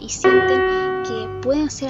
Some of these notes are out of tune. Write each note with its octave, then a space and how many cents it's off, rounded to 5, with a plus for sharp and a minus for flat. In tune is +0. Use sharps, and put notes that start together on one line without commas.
F#4 +20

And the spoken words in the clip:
y sienten que pueden ser